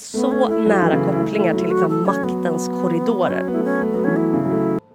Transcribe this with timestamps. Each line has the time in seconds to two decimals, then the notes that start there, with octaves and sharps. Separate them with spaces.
0.14 A3 B3
0.31 A3 C#4
0.48 A3 E4
0.66 F#3
0.82 E3
0.92 C#3
1.19 A3
1.37 A3
1.53 F#3
1.71 F#4
1.89 A4
2.06 C#4
2.23 F#3 B3
3.29 F#3 C#4
3.47 B3
3.52 A3 E4
3.64 C#4
3.81 A3
3.92 F#3 B3
4.04 E3 C#4
4.16 E4
4.33 C#3
4.45 F#3
4.51 A3